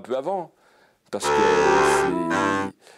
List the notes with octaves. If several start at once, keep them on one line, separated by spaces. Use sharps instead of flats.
D2 A4
G4
E4
G2